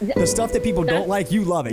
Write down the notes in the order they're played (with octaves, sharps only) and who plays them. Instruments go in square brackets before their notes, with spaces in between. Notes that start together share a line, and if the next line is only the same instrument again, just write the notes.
[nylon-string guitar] B4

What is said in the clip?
the stuff that people don't like. You love it.